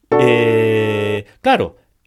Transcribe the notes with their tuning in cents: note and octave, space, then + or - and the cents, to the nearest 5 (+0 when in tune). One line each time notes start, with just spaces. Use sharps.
D4 +0 F#4 -10 A4 +5